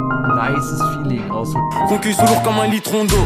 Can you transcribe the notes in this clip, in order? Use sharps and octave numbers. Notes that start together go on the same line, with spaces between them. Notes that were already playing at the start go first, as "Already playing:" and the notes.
Already playing: C3 D#3 C6 D#6
F6
F6
A#3 D#6
F6
D#6
D#3
D#6
G3
C6
D#3
A#5
A#5
G3 G5
A#2 F5
G5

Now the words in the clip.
nices Feeling rausholt. Sous lourd comme un litron d'eau.